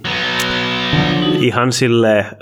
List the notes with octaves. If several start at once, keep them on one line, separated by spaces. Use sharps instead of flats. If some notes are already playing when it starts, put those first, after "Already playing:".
F#3 B3
D3 F3
D#4 F#4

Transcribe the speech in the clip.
ihan sille